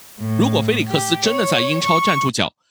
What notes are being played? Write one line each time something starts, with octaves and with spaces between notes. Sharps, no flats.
A2
G4
C#5
C#6